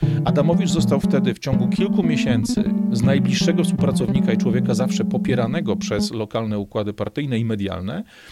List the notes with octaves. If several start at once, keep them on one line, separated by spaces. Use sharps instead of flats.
A#2 D3 E3
E3 F#3
G#3
F3 G3
G3
A#2 F#3 G#3
F#3 G#3
B2 F#3 G#3
G3 A3
A3 B3
A2 A#3
B3
A#3
B3
G#3 A#3
G3 A3
A2 F#3 G#3
F3 G3
A2 F3 G3
F3
F#3
G3
F#3 G#3
B2
B2
G#3